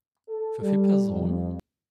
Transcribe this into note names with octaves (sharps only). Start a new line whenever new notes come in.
A4
G3
F2